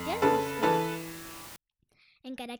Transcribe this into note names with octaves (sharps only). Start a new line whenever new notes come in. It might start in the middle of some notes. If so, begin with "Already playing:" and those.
Already playing: F2
C#3 A4 B4
E3 A4 B4